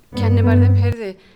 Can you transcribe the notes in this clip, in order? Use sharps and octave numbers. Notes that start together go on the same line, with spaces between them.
G2 B3
G2 B3